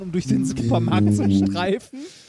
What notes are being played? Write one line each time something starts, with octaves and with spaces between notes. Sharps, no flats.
C3
A#2
G#2
G2